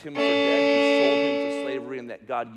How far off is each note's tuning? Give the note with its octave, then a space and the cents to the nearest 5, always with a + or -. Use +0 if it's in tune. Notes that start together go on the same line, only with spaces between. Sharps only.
A3 +20 C#4 +40